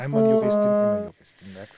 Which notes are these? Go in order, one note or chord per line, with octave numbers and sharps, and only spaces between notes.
A3
G#3